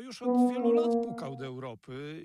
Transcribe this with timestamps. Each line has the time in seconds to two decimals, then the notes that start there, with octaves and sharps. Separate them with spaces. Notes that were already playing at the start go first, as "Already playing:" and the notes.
0.24 B3
0.62 A#3